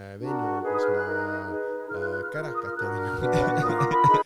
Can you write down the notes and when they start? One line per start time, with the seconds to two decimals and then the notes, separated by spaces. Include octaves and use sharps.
0.18 D4 F#4 A#4
0.61 D#4 G#4 B4
0.72 D#6
0.82 F6
0.94 F#6
1.05 D#4 A#4
1.47 D#4 G#4 B4
1.90 F4 G#4 B4 F6
2.01 F#6
2.12 F#6
2.22 F6
2.33 F4 A#4 F6
2.55 D#6
2.66 F6
2.76 D4 F#4 A#4 F#6
2.97 F6
3.19 D4 F#4 B4
3.62 F4 A#4 D#6
3.77 D6
3.90 B5
4.06 D#4 G#4 B4